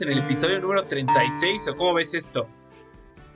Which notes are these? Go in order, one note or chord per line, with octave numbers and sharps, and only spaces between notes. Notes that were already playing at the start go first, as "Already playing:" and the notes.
D3 A#3
D3 A#5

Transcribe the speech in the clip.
en el episodio número 36. ¿O cómo ves esto?